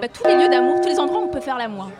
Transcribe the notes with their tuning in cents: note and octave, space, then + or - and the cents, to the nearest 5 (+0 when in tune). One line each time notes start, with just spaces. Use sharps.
F4 +20 D#5 -10 G5 -35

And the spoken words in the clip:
Bah, Tous les lieux d'amour, tous les endroits où on peut faire l'amour.